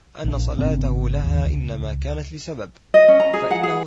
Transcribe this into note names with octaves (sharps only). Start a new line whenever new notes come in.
A#1 D4
G#1 C#3 B3 C4
D#2
C#2
D#5
C#4
A#5
G#4
F#5
G#4